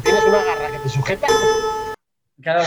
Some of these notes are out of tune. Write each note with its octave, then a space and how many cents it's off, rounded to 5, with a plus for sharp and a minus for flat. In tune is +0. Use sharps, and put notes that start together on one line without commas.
A4 -20
A4 -25